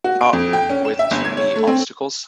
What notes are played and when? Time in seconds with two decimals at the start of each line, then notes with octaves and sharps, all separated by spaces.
0.04 F#4
0.21 D7
0.33 F2
0.53 G5
0.70 C#4
0.85 E7
0.99 E5
1.11 G1
1.25 G#6
1.37 C#5
1.56 A3
1.67 C4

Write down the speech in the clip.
not with too many obstacles.